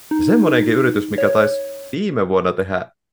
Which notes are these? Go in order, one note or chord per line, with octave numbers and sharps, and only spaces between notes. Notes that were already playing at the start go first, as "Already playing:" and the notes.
D#4
C#5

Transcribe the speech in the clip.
Ja semmoinenkin yritys, mikä taisi viime vuonna tehdä